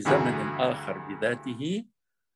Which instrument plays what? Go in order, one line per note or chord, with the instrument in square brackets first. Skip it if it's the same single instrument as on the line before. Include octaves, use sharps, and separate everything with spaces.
[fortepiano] D2 G2 E3 F#4 G#4 A#4